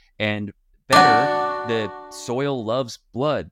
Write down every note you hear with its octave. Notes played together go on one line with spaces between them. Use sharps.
D4 F#4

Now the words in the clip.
and better, the soil loves blood.